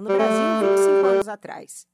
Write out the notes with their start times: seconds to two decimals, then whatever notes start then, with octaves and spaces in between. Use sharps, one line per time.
0.09 G3
0.19 A3
0.62 G3
1.03 G3